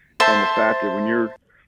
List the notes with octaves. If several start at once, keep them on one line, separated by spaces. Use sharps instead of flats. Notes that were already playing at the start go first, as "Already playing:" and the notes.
C5 E5 A5